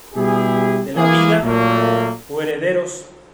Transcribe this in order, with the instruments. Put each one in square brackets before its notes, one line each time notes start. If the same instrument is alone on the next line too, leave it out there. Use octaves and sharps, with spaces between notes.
[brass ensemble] B2 G3 E4 G4 G#4
E3 A#3 G#4
A#2 F#3 A3 A#3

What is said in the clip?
de la vida o herederos